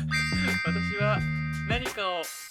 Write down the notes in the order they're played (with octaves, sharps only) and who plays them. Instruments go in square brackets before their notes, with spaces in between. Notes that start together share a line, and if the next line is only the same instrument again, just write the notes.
[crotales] D#6 G6 A#6 C7 D7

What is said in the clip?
私は何かを